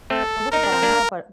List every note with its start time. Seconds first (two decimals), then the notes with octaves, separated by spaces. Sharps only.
0.10 A3 C4 A4
0.52 D#4 A#4
0.63 D4
0.72 C4
0.82 A#3 D4